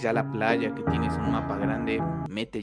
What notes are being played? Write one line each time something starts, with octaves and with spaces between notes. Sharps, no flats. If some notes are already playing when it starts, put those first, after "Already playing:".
Already playing: C#3
C#3
A#3
E2
C#2
C#2
E3